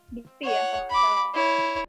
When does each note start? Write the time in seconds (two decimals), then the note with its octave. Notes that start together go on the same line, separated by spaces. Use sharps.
0.44 C#5 F#5
0.90 B5 D6
1.34 E4 C#5